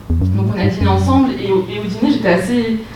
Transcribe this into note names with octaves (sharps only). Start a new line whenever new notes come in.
E2
F#2
G#2
A2
G#2
F#2